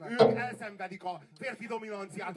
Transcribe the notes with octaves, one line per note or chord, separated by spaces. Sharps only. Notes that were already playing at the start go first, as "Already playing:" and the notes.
B2 D#3 F3 F#3 A3 A#4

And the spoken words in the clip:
Az ők elszenvedik a férfi dominanciát